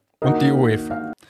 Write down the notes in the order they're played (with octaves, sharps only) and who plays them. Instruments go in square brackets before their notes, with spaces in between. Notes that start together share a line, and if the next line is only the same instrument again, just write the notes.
[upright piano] D#3 A#3 D#4 F#4 A#4 [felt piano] D#5
[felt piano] F5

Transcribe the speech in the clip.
und die UEFA.